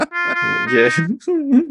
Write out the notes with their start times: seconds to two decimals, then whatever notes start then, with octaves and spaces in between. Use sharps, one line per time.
0.14 F4
0.35 F4
0.67 D#4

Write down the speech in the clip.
yes.